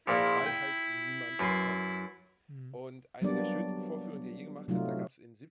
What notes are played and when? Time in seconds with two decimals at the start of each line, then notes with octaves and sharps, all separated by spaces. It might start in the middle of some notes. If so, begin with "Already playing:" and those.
0.07 A#1 A#2 E4
0.46 G5
1.39 F#2 B4 C6
3.21 F#3 G3 A#3 B3 D4 D5
4.68 C3 F#3 A3 D#4 F4